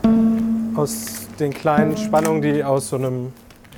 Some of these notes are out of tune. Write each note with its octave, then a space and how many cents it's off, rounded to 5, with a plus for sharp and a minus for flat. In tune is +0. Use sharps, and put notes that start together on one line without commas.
A3 +40
A3 -45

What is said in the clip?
aus den kleinen Spannungen, die aus so einem